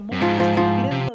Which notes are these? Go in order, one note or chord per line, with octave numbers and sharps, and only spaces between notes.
F#2
G#2 F3
F3
F3
C3